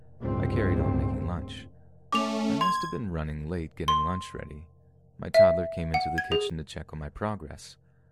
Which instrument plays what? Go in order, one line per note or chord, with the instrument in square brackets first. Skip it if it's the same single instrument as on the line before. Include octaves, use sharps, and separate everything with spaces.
[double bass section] G1 C#2 F#2 A2 C4
[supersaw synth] A3 C#4 [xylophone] D6 F7
[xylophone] C6 [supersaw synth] G#6
[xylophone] C6
E5
F#5
G#6
G#4